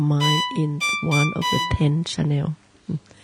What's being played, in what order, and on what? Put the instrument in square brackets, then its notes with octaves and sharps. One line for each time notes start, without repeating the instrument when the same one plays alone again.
[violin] B5
D6
D6
B5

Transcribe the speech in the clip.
mind in one of the ten channel